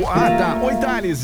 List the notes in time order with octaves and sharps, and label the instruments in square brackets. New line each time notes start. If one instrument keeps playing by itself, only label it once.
[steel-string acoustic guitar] G3 A3 A#3 F4 A#4 E5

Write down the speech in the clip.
Ah, tá. Oi, Thales.